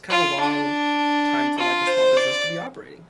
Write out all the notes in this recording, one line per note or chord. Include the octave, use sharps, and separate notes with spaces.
F4
D4
F4
C5
D5